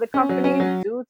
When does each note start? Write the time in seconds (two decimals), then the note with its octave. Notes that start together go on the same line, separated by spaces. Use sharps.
0.14 C#4
0.29 F#3
0.44 C#4
0.60 F#3